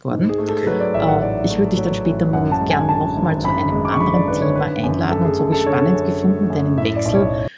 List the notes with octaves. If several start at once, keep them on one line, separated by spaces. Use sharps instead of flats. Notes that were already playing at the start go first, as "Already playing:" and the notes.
G#2
G#4
A3
A4
F#3 B4
D5
A1 E5
F#5
G#2 D5
A3
F#3
A1
F#2 F#5
A5
G#3
G#5
D3 A5
G#1
F#2 B5
G#3
D6
C#6
D3 B5
D5
G#1 B4
C#5
D3 B4
F#2
A3 A4
G#4
F#2 A4
A4
D3 C#5
F#2
A3
F#2
A2 E5
D5
B1
C#5